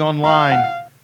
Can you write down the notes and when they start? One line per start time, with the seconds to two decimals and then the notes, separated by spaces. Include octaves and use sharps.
0.24 F5 A#5
0.52 F#5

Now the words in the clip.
online,